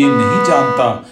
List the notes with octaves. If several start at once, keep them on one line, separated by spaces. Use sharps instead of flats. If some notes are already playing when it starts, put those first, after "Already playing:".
B3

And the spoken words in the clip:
ये नहीं जानता